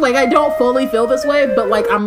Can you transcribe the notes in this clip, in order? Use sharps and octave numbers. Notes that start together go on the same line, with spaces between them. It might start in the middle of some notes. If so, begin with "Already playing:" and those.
F5
D#5
D5
C5
B4
A#4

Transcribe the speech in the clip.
Like I don't fully feel this way, but like I'm